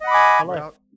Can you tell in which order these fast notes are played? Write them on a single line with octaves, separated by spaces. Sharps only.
D#5 F#5 B5 D6 G#5